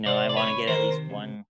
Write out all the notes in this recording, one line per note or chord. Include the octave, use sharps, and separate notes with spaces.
C3 C5 D5
C3 D5
B4 C#5
C#2
D#3 A#4 C5
C3
C#2